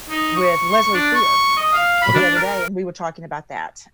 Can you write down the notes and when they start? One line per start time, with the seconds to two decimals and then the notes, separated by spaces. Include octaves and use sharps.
0.09 D#4
0.36 C#6
0.70 C#6
0.94 D4
1.15 C#6
1.57 D#5
1.73 F5
2.02 B5
2.14 D4
2.36 A#4